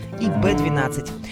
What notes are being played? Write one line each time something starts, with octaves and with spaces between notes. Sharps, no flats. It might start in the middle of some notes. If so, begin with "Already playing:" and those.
G3
G2
G#2
D3